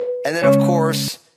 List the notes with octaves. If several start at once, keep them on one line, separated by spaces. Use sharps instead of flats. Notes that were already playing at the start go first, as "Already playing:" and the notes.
Already playing: B4
C#3 G#3 C#4 C#5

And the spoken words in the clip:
And then, of course,